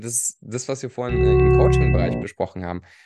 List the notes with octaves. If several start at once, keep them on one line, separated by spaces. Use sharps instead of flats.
C2 C3 E3 F#4
A#1